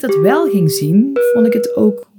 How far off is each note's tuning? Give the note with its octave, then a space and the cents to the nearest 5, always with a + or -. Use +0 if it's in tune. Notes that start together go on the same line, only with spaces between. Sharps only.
G4 +5
B4 -35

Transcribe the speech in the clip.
dat wel ging zien, vond ik het ook